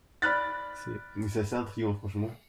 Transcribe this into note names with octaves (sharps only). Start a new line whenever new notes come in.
D5 B5 F6 F#6 A6